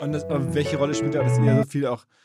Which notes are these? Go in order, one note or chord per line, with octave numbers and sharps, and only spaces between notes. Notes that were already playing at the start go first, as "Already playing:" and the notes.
Already playing: B4 E5
F#2
E3
F#2
F#3 A4 C#5
F#3
E4 A4
C#3
B2 A4 C#5
A3
E5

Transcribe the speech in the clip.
Und das, welche Rolle spielt da, dass ihr so viel auch